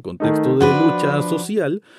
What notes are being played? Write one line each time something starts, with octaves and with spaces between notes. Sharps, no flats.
D#3 A3 D#4
F3 D4 F#4 B4